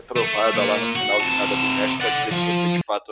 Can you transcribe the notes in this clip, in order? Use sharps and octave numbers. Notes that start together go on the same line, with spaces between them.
A3
A#2
F#4
C3 A5
D5 F#5
F3